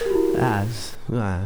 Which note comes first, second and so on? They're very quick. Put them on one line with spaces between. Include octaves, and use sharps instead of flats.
A#4 G4 F#4 E4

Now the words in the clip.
ah, ouais.